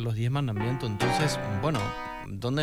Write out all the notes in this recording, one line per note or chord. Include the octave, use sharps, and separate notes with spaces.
F3 F#4
E3 F#3 D4 A#4 G5
C3 G3 B3
B3 D#4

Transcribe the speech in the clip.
los diez mandamientos, entonces, bueno, dónde